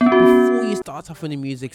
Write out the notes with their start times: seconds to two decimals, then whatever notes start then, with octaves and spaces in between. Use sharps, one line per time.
0.01 B3
0.06 C#4
0.12 F#4